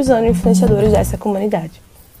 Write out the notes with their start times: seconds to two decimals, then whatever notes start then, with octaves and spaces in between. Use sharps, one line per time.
0.06 D#3
0.28 F3
0.43 F#3
0.67 C#3 A#3
0.85 E2 D3
0.97 A#1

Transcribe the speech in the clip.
usando influenciadores dessa comunidade.